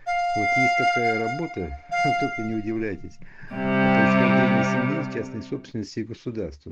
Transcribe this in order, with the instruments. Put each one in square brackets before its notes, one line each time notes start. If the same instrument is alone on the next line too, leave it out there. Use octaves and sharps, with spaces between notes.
[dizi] F5
F5
[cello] C3 G3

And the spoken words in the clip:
вот есть такая работа, только не удивляйтесь, о происхождении семьи, частной собственности и государства.